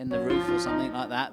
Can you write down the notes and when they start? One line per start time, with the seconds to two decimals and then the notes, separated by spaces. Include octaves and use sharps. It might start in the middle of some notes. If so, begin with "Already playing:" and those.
0.10 F#3 C#4
0.30 F3 F4
0.48 F4
0.67 D#4